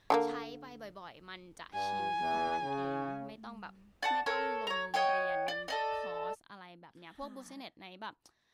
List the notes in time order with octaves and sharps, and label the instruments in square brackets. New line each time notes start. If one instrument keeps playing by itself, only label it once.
[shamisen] D3 G#3 A#3
[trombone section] G2 [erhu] G#5
[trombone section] E2 E3
C#3
[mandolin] D5 F#5 A5
A4 A#4 C#5
C#5 A#5
C#5 D#5 F#5 G5
D5
A4 D5 D#5